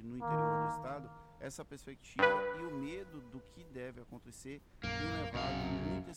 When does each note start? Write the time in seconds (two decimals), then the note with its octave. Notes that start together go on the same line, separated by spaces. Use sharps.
0.22 D#3 A#3
2.19 G2 B4
4.83 A#1 F#2 A#3
5.34 B1 F#2 A#2 C#3 F5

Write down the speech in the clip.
no interior do estado, essa perspectiva e o medo do que deve acontecer tem levado muitas